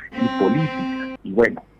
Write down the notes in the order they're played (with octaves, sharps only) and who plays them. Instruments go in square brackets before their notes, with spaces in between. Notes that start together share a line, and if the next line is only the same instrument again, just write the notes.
[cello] C4
C4